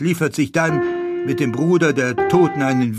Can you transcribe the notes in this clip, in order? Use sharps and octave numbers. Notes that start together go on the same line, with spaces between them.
F4
G4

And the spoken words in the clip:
liefert sich dann mit dem Bruder der Toten einen